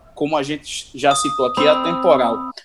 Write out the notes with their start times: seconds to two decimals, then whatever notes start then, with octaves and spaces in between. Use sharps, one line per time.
1.11 D#6
1.57 C4 B5 E6